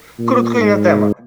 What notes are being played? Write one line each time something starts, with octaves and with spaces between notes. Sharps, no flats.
A#2
G#2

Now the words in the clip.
krótko i na temat,